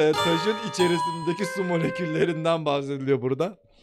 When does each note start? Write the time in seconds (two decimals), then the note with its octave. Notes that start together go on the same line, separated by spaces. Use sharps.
0.14 G#4 A#4 D5
0.79 G#5 B5
1.39 C5